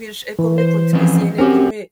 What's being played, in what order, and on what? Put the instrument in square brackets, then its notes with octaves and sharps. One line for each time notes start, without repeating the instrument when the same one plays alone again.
[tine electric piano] E3
[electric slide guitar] C5
F3 C4 C#4
[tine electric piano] C4 C#4 G4 [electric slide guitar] F#4 A#4